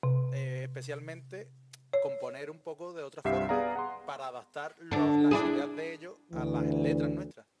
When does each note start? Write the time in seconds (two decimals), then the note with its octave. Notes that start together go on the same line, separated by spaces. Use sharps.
0.03 C3
1.93 C#5
3.25 C2 G2 G4 E5 F5 C7
3.49 B3 G#4 D5 F5 A#5
3.76 F#5 A#5 C6
4.91 D3 D4
5.31 D4 E4 G#4
6.32 D2 E3